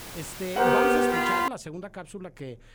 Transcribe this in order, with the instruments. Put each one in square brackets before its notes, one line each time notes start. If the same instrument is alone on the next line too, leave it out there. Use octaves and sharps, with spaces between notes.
[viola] B3 G4 [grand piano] A#4 C5 F#5
[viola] F4 B5